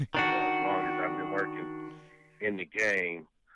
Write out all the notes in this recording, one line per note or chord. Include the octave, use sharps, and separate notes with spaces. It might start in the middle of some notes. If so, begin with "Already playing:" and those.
D#3 D4 F#4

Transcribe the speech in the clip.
you know, as long as I've been working in the game